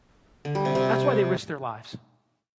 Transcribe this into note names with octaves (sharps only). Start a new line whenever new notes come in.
D3
G3
C3
C3